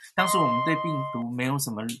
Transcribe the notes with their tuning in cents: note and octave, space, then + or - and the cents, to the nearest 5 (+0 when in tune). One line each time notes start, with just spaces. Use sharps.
D#5 +0 C6 +0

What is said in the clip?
当时我们对病毒没有什么